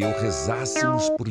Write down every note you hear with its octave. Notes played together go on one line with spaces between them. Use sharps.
E4 G4 C#5
D#4